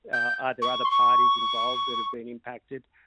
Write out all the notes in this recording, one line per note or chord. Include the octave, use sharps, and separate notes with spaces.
G6
C#6
C6
C#6